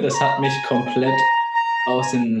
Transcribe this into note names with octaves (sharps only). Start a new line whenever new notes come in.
C#6
A#5
G#5
G#5
A#5
A#5
G#5